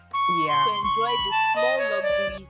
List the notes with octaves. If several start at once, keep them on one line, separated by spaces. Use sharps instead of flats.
C#6
C6
C#6
B5
A5
D#5
C#5
D5